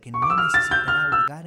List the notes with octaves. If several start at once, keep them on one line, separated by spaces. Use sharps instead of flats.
C#6
D6
E6
F6
A6
G6
F6
E6